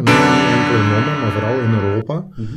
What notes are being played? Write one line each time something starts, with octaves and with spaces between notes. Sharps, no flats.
F#2 D3 D4 B4 D7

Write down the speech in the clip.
Niet, niet enkel in Lommel, maar vooral in Europa.